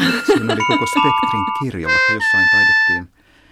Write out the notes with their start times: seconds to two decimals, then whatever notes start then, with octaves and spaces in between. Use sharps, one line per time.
0.05 F6 E7
0.60 B5 C#7 F7
0.97 A5 B5 D6 E7 F7
1.86 C5
2.21 A5